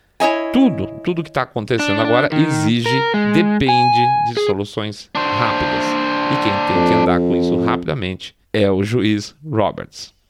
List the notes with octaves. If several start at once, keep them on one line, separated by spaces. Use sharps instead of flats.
E4 C#5 D#5 G#5
D4
D4
D#3
A#4
G#3
G#5
G#4
D4 C5
F2